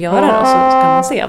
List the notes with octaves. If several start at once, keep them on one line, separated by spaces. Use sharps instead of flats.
G3
A3
C4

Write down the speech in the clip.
göra då så ska man se